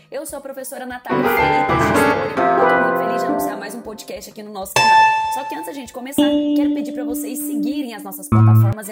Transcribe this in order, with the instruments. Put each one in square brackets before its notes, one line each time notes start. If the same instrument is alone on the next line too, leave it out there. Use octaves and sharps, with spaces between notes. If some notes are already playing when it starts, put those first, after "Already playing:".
[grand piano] D3 G3 B3 C4 F#4
G4 G#4 A#4 B4
D3 G5 A5 C7
F1 D2 E3 E4 D6
F2 G#2 D3 E3
A3 A#3 C#4 D4 G#4 A4
[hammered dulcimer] C3 F3
[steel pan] G4 B4
D4
[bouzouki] A5
[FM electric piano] D4
A2